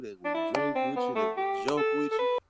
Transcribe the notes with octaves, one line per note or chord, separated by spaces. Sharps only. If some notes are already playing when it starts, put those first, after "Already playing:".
D4
E4
D4
C4
B3
A3
G4
A4
A4
B4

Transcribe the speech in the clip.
They will drink with you. They will joke with you.